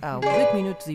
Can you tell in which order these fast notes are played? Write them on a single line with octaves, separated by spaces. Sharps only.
G#4 D5 C5 B4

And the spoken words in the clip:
aos 8 minutos e